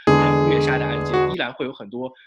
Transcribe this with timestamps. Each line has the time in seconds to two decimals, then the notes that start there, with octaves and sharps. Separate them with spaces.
0.07 E2 D3 G#3 G#4
1.14 F#4